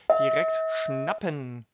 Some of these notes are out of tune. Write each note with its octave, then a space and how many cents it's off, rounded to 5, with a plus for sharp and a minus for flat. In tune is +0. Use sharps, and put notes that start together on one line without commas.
E5 -45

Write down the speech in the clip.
direkt schnappen.